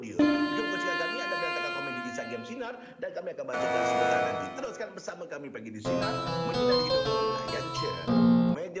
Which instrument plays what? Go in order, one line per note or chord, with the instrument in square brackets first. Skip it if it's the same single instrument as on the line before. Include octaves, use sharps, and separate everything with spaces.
[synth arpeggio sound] D4 [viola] F4
[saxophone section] F2 A#2 E3 F3 D#5 F#5
[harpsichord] F2
E4
E3
B3
C6
C5
A3
E4
C6
A#1